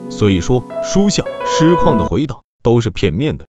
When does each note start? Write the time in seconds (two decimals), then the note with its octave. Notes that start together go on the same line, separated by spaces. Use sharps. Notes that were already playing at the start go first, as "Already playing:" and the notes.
Already playing: C#3 F#3 B3
0.70 E5
1.26 C#5
1.40 B4
1.54 C#5
1.68 B4
1.82 A2 F#3 A3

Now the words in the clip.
所以说，书相、师旷的回答都是片面的。